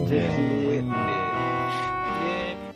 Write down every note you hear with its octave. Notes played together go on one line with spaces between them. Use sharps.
D#3 D4
G2 C3 D#3 F#4
B2 E3 C4
G3 A#3 D4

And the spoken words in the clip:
えて、で、